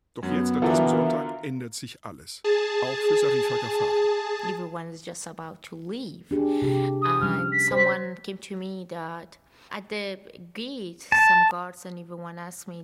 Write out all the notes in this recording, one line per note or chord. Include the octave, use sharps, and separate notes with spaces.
F#2 B3
D3 E3 F4 F#4 A4 A#4 E5
G#4 A5
D4 G4 G#4
C3 G4
D#6
F3 G3 C#4 F6
B6
C5
A5